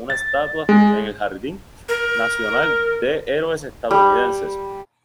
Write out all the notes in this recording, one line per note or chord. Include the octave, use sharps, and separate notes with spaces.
A6
G#3
A#4
G3